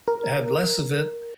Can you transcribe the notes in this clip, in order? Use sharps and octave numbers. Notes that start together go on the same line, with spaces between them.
A#4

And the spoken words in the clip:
had less of it